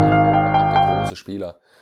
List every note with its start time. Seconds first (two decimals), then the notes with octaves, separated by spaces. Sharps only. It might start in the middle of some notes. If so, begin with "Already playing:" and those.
Already playing: G#1 G#2 D#3 F5
0.12 F5
0.33 G5
0.54 G5
0.76 G5